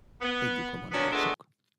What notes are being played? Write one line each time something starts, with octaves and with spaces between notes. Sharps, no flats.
B3
F#3 A#3 B3 C#4 D4
A#2 G#3 A3 B3 D4